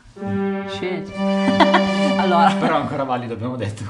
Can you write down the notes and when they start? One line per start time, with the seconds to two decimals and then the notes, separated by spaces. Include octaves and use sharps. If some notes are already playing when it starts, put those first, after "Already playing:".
0.19 G3
1.11 G3 D5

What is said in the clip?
Shit. allora, però è ancora valido, abbiamo detto.